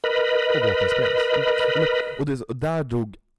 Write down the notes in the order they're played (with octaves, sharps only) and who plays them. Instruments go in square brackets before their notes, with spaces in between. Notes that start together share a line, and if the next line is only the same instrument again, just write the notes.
[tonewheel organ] A#4 B4 D#5 B5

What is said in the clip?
och båten sprängs. Ja, men, och, det, och där dog